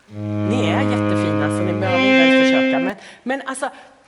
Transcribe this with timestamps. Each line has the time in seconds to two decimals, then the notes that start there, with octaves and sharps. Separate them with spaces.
0.13 G#2
1.85 C4